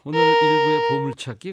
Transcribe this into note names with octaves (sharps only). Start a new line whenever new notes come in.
A#4